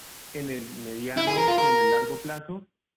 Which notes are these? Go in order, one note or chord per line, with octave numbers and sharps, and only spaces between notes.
E4
G#4
A#4
F4
A#4